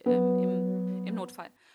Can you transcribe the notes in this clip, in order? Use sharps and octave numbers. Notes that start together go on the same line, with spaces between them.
F#3 B3